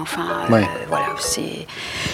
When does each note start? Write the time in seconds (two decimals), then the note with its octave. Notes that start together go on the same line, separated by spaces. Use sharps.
0.12 D4
0.29 A4 D5
0.44 A4
0.60 E5 B5
0.75 B4
0.92 D5 G#5 C#6
1.07 G#4
1.24 B4 E5